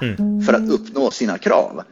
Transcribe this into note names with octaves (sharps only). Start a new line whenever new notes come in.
G#3
A3